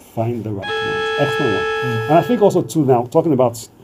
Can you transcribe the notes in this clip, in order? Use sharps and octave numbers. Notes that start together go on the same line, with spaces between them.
A4 G#5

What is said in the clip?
find the right ones. Excellent one. And I think also too now talking about